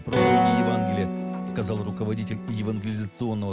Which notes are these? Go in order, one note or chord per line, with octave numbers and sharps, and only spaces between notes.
F#3 B3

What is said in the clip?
проповеди Евангелия, сказал руководитель евангелизационного